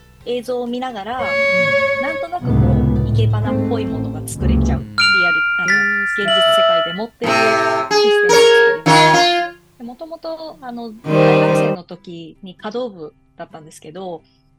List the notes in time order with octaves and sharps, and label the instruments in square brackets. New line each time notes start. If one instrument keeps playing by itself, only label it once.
[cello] C#5
[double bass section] C#2 F#2 A2 C3 D#3 B3
A2
G#2 A3 C4
A1
F#1 C#2 F#2 C3
[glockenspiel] F6 D7 F7
A6 B6
[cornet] E5 [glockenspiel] F#7
[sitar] A2 C3
G#4
A#4 C#5
D#3 F4 C#5
F4
[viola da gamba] D#3 G3 C5